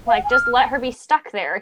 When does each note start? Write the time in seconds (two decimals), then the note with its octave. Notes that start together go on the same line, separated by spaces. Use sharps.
0.07 F5
0.15 F#5
0.23 G#5
0.31 F6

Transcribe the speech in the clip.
Like, just let her be stuck there.